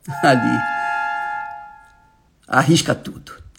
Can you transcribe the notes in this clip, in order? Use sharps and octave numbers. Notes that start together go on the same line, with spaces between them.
F5 G#5 A5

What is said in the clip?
ali. Arrisca tudo.